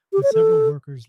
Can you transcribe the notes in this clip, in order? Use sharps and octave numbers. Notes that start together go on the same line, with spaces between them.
G4
C#5
A4